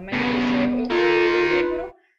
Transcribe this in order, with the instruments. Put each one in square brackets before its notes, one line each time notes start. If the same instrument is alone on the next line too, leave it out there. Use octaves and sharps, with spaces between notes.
[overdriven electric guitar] G2 C#3 [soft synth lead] B3
[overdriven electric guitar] A#3 D#4 [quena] F4 [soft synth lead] A4
[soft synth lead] B4